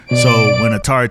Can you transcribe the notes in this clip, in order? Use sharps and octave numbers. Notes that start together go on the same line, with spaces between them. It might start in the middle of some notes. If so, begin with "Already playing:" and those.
B2 D5 D7